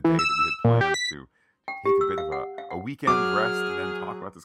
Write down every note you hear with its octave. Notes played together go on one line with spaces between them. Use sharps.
E3
E6
A#2
G4
B6
G5
G4
E6
F5
F#5
F5
F#5
F#3 G#4 D6 F6